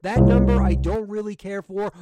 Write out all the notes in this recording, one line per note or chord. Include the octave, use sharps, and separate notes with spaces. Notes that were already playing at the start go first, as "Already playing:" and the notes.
C2